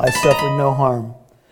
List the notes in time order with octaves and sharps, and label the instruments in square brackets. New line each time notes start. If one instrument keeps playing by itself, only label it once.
[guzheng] A5
B5
D#5
A#5
B5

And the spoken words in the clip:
I suffered no harm.